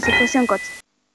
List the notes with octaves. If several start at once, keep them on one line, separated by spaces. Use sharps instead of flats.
A#6 B6 D#7 G7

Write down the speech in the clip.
si fuese un coche.